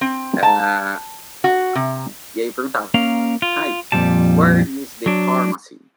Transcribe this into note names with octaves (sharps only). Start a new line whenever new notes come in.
C4
A5
F#4
C3
A#3 C#4 A#4 F5
F4
F2 A#2 F3 G3 A5
F#3 D4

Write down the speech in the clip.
É, e aí eu perguntava, hi, where is the pharmacy?